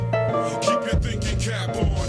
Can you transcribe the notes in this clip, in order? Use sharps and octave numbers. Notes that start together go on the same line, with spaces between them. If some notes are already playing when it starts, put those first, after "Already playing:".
Already playing: A#4
A4 E5
E4 D5
A#4
D5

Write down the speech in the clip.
Keep your thinking cap on.